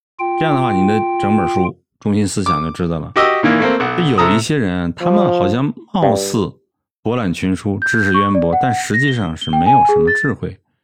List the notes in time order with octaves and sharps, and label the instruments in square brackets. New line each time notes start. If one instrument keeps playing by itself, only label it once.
[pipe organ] F4 G5
[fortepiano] D6
F#4 G4 D#5 E6
A#2 D#3 E3 A#3
A3 A#3 C4
B1 F#5
C3 A4 A#5 D#6
[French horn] F3
[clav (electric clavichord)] G2
[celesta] G6
G6
C#6
D5
F#5
A#6
G7
G7
G5
G#5
G#4
A6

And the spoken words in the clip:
这样的话，你的整本书。中心思想就知道了。有一些人，他们好像貌似博览群书、知识渊博，但实际上是没有什么智慧。